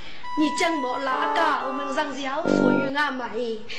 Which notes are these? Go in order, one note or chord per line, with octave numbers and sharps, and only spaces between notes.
B5
G#3 D4 A4
G4
G1 A#4